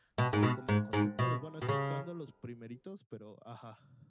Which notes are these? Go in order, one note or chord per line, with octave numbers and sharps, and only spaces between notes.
B2
G#2
B2
G#2
G#2
B2
B2
C#3